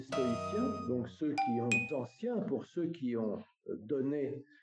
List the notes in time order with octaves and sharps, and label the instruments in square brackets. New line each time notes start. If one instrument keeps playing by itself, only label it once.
[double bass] F#2 [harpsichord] D#3 [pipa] E5 [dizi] D#6
[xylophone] G5
D#7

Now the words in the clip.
stoïciens, donc ceux qui ont anciens, pour ceux qui ont donné